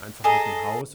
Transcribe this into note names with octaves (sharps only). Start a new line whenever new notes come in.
G#4 A4 D#5 A#5